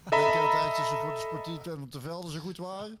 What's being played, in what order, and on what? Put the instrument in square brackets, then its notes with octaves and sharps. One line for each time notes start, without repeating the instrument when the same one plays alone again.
[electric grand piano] A4 D#5 E5 A#5 B5